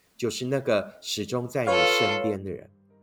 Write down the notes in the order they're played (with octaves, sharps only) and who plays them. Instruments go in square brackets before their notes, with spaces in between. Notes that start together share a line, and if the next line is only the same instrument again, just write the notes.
[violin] F4 A4 [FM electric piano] B4 C#5 F5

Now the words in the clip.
就是那个始终在你身边的人。